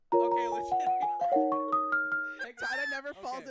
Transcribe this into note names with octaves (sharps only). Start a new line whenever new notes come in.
F4 A#4 C#5 A#5
A#5
G#5
F#5
F#5
G#5
F5
D#4 A#4 C#5 F#5
C#6
D#6
F6
F6